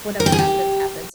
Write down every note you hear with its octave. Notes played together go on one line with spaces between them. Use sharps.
A#4
G5
G#4
G4